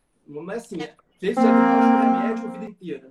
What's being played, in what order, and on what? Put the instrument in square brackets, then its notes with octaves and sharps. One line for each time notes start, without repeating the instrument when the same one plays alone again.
[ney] A#3 [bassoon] C4